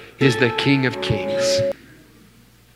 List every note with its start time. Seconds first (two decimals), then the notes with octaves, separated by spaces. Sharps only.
0.21 A4 G#5
0.92 F#2 G#3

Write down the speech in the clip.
is the King of Kings?